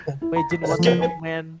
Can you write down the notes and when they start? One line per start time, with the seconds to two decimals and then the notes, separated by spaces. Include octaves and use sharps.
0.22 E4
0.36 A#5
0.51 B6
0.68 A4
0.79 F3
1.01 G#5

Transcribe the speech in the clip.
Imagine one Skip. to man.